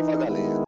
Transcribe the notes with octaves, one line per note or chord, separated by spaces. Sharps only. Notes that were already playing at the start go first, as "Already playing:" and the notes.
Already playing: E3 D#4
D#3 G#3 B3 E4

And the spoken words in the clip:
Ovo a galinha?